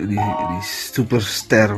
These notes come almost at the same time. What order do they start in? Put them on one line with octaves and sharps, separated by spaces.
F#5 A#5 D#5 C#6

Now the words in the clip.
en die die superster